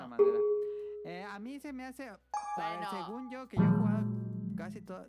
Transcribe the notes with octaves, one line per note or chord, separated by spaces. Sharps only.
G#4
G#5 D6
A#2 D#3 F3 F#3 G#3